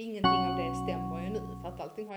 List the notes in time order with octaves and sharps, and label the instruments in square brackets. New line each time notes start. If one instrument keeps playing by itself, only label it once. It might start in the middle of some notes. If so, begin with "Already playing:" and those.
[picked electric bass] B1 F#3 C#4 [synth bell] F#5 C#6